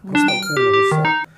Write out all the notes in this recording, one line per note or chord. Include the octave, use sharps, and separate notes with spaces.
D4
G5
F6
G4
G4
D#3
D#4